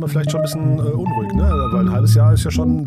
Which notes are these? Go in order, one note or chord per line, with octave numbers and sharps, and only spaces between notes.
D3
D#5
C3
A#2
A5
G3
D2
D#6
F#3
A2
E2
B3